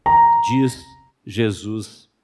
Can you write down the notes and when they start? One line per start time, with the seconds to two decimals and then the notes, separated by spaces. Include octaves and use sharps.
0.06 A#5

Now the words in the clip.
diz Jesus